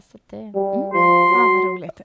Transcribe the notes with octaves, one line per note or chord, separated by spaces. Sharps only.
G3
F3 C6
F#3